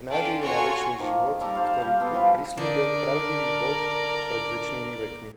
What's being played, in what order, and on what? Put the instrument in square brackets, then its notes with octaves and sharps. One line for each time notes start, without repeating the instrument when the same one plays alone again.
[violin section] C#4 D4 F4 A4 D5 G5
F4 F#4 A4 C#5 G#5 C#6
[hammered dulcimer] D#3 F3 A#3 A#4
G3 A4 A#5 D6
A4 C5 F5
G3 A#3
B3 A4 F5
E3 F3 G3 B5
[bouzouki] D3 D4 D#4 [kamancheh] A#4 D5